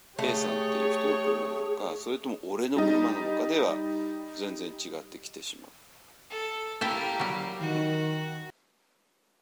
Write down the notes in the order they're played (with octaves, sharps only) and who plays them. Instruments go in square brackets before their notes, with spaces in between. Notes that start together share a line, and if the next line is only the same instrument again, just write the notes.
[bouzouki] A3 [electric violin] G4 C#5 [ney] G#4
[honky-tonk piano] G3 D#4
[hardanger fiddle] A4
[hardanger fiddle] A#3 G4 [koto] E4 G5 A5
[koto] F#3 G3
[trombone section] D#3 [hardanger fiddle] F#4